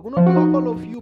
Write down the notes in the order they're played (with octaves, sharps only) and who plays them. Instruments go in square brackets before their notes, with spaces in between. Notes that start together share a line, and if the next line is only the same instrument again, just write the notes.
[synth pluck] F3
F#4
D#4